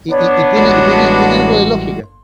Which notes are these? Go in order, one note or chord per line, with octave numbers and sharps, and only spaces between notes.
B3 D4 C#5
A1 G3 G#3 F#4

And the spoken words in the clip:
Y, y, tiene, y tiene, tiene algo de lógica